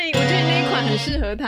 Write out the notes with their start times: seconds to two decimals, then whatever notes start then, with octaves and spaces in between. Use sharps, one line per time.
0.14 C#3 A#3 B3 B4 F5